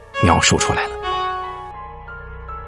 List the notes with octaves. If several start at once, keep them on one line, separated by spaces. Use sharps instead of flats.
C#5
G#4
F#4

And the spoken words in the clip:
描述出来了。